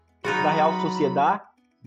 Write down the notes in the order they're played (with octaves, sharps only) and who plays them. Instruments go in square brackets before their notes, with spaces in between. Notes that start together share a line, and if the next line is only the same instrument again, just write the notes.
[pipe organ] F#3 [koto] D#4 F4 F#4 [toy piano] G#4 [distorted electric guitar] B5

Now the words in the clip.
da Real Sociedade.